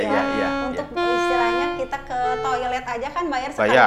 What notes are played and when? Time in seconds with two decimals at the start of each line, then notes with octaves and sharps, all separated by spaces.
0.08 C#4
0.97 F4
2.24 A4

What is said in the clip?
iya, iya, Untuk istilahnya kita ke toilet aja kan bayar sekali Bayar.